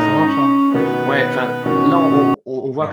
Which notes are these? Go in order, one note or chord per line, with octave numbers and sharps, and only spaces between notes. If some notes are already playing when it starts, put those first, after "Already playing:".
Already playing: C#3 D#4
C#4
B2 D#3 B3
B2 D#3 C#4
B2